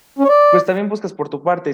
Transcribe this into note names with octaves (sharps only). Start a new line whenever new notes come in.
C#4
C#5
D5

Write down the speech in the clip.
pues también buscas por tu parte.